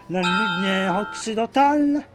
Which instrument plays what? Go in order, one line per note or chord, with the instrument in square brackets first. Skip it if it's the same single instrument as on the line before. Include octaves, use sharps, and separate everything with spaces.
[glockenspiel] A5 E6 F6 G6 E7 G7